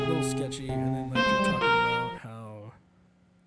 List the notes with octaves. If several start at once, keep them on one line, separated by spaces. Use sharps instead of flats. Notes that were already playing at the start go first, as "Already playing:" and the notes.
Already playing: C3 G#4
C3
A#3 C5
G#3
G3
F3
A#4